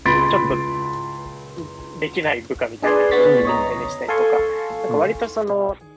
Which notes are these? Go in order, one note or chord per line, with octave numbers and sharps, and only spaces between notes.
C#2 B5 C6 A6 B6 D7
D4 G#4 B4 D5 G#5 C6
B3 C#6 A6 B6
C#5 D#5 A#5
A4 F5 G#5 A5 C6 C#6